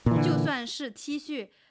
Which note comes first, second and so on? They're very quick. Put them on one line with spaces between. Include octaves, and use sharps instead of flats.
A#2 E3 D3